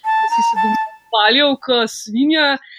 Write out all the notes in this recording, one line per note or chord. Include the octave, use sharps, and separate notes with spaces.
A5
A#5
A5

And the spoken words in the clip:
da si se doma paljal, kot svinja,